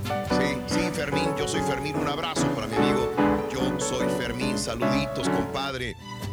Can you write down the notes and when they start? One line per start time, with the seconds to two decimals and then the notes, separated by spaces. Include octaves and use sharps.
0.10 D5 F#5
0.30 B2 F#3 B3 D4 B4 D5
0.71 B2 F#3 B3 D4
1.12 D3 F#3 C#4 G#4 B4
1.26 A4 C#5
1.40 F#4
1.54 D3 F#3 C#4 G#4
1.94 C#3 E3 B3 D4
2.36 C#3 E3 B3 D4
2.73 G#4
2.76 E2 D3 G#3 D4 F#4 A4
3.17 E2 D3 G#3 D4 G#4 B4
3.58 C#3 F#3 B3 D4 C#5
3.71 B4
3.81 A4 C#5
4.00 C#3 F#3 B3 D4 B4 D5
4.41 C#3 G#3 D4
4.82 C#3 G#3 D4 C#5 E5
5.23 D3 F#3 C#4